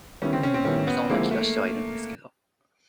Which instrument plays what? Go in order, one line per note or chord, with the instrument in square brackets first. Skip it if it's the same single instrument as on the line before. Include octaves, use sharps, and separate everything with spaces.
[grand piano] D#3 G3 B3 E4 [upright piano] C#4
[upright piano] C4
C#4
C4
[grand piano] D#3 G3 B3 E4 [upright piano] C#4
[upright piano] B3
[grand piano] D3 F3 G#3 C4 E4 [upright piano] A#3
[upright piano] A3